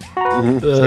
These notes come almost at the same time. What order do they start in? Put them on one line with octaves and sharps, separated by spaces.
F#4 A#5 B4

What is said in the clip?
Uhum.